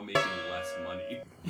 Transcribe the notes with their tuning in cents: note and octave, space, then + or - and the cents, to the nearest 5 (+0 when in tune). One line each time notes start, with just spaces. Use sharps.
A#3 +20 C#5 +0 E5 +0